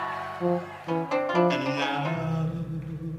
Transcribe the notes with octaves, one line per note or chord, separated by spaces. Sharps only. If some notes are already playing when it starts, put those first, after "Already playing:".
Already playing: E4 F#4
F3
E3 B3 C#4
C4 D4
F4
F3 D4 E4
D4 E4
C4 D4
E4
C#4 D#4
D#4 F4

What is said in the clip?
And now